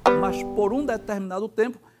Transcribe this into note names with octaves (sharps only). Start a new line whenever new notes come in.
G3 B3